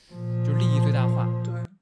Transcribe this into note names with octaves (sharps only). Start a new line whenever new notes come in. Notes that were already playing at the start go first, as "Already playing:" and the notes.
A#2 F3